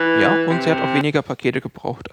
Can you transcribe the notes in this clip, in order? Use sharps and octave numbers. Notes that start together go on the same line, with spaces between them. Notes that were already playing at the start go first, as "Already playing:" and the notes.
Already playing: E3
C3